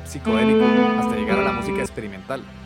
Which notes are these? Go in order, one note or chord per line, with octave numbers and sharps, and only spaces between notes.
A3
B3
G3